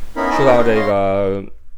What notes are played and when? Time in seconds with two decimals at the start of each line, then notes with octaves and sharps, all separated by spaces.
0.16 B3 C#4 D#4 E4 A#4 B5
0.31 C#4 D#4 D#5 A5 B5
0.46 D4 A#4 F#5 G5 A#5
0.61 C6
0.75 C#5 D#5 F5 C6